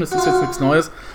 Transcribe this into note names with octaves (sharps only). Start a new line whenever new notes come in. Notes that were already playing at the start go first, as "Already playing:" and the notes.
F#4
F4
F#4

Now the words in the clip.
Das ist jetzt nichts Neues.